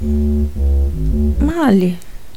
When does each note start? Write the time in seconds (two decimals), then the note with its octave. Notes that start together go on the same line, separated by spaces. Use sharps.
0.01 D2
0.55 C#2
0.93 G#1
1.11 D2
1.33 B1